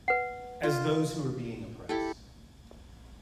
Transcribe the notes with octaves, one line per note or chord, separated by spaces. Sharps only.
B4 F#5
F4
E4 G4 A4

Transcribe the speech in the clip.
as those who are being oppressed?